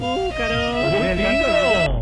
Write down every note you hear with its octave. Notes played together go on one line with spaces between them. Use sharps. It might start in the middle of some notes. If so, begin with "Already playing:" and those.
Already playing: F5
D#5
E5
E5